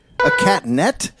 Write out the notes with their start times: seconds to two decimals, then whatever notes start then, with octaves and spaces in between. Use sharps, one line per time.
0.20 B4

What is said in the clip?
A cat net?